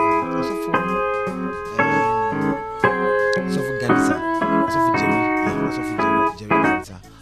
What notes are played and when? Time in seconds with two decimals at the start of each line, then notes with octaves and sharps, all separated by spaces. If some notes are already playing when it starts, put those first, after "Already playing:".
Already playing: E4 G#4
0.22 E3 C4
0.73 F#3 C4 G#4 C5
1.27 F#3 C4
1.79 D#3 G#3 C#4 A4 C#5
2.32 D#3 G#3 C#4
2.84 F#3 C4 G#4 C5
3.37 F#3 C4
3.89 E3 G#3 C#4 D#4 F#4
4.10 D#4
4.15 E4
4.41 E3 G#3 C#4 E4
4.68 E4
4.94 C#3 E3 G#3 D#4 F#4
5.47 C#3 E3 G#3
5.98 E3 A3 C#4 E4 G#4
6.51 E3 A3 C#4 E4 G#4
6.64 D#4 F#4